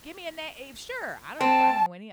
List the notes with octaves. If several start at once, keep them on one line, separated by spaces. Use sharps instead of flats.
C4 A5